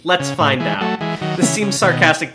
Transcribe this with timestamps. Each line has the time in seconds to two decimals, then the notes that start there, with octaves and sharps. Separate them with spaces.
0.20 C#3
0.40 A2
0.60 E3 G#3
0.81 F#3 A3
1.01 E3 G#3
1.21 D#3 F#3
1.41 C#3 E3
1.62 C#3
1.82 B2 D#3